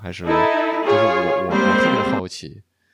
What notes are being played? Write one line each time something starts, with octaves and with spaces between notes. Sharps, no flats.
D#4 E4 A4
F4 G#4 C#5
G3 G#3 A#3 C4 C5